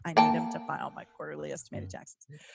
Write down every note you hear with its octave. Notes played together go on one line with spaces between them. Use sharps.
A#3 G5 A5